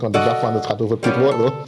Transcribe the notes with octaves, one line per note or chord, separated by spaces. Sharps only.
F#4 A4 D5 D#5 F#5
G3 A#3 B3 C#4
A4